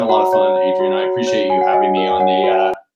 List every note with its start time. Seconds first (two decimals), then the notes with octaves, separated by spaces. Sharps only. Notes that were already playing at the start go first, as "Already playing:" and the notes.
Already playing: C#5
0.09 F#4 F#5 A#5
0.33 C#5
0.56 C#5
0.80 F#4
1.04 F#4
1.27 C#5
1.50 F#4 G#5
1.61 F#5
1.73 F#4 D#5 G#5
1.97 A#4
2.10 G#5
2.20 C#5 F#5
2.43 F#4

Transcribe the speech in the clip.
a lot of fun, Adrian. I appreciate you having me on the uh,